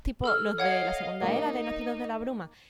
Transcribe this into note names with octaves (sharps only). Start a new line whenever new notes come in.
A4 E6 F6
C#5 D#5 F5 F#5 G#6
A#3 D#4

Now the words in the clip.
tipo los de la segunda era de Nacidos de la Bruma,